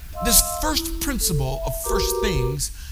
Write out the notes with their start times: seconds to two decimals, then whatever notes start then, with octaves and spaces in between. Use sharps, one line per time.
0.14 D#5 F5 C6 E6
0.71 E4
1.21 A4
1.44 E5
1.84 F#4 G4 A#4 B4 A#5 D6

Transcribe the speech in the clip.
this first principle of first things,